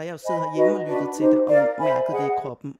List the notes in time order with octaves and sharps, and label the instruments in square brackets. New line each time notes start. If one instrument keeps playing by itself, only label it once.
[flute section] C5 D#5 G#5 B5
D#4 F#4 B4 D#5
D4 F#4 B4
D#4 G4 C5
A#4 D5 F5
C5 E5 G#5 B5
G#4 B4 D#5 F#5